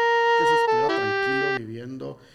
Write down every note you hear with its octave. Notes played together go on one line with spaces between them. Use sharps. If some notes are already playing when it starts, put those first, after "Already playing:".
Already playing: A#4
A4
E4 G4